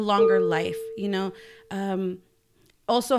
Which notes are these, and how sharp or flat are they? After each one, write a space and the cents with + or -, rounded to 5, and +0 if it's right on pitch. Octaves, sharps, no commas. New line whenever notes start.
A4 +40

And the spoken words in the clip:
longer life, you know. Um, also